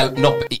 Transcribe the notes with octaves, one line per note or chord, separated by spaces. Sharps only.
A#4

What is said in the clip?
no